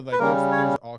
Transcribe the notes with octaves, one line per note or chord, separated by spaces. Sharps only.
B4
C#3 G3 A#3 C#4 A#4
C#5